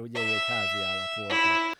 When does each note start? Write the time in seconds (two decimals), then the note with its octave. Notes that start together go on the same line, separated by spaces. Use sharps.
0.15 E5
1.30 E4